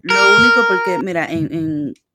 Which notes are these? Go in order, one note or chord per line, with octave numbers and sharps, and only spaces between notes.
A#4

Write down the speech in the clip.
Lo único porque, mira, en, en,